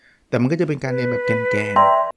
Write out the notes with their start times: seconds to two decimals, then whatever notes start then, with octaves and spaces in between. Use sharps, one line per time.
0.84 B4
1.76 D5 E5 G5 A#5 C6